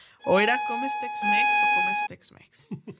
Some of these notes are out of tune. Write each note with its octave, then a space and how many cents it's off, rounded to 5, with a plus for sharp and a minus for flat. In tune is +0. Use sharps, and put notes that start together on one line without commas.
G#5 +20
G#5 +5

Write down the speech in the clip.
o era comes Tex-Mex o comes Tex-Mex.